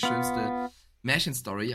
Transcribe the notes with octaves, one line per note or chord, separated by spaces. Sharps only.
B3 F4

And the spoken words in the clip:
schönste Märchen-Story.